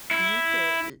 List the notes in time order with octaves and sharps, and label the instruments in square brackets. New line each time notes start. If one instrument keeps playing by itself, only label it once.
[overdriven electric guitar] E4